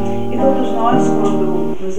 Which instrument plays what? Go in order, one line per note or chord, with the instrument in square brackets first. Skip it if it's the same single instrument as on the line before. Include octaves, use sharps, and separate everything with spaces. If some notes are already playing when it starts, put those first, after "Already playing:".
Already playing: [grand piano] A#2 G3 D4
G3 C4 D#4
D#3 G3 A#3 D#4